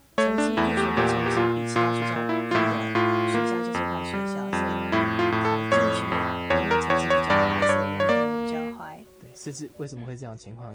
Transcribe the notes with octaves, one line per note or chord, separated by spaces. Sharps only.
A3 C#5
D4
E2 E4
G4
A#2 G4
G4
A#2 F4
A#2 F4
F4
A#2
E4
F4
A2 E4
A2 F4
A#3
F2
G3
F2
A2 E4
F4
A2
A4
F2 C#5
F2
E2 C#5
A#4
E2 C#5
C#5
G2 D5
D5
G2 C#5
C#5
A#3 D5